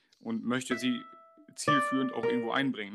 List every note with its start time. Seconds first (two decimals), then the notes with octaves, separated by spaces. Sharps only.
0.71 E5
1.68 D5
2.23 A#4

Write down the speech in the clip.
und möchte sie zielführend auch irgendwo einbringen.